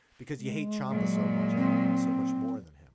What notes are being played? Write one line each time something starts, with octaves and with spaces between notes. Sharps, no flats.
G#3
A#2 F#3
C4